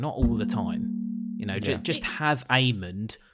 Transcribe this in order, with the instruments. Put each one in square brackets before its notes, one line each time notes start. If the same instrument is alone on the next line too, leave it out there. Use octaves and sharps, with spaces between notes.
[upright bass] G3 A#3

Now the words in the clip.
Not all the time, you know. ju- Yeah. just have Aemond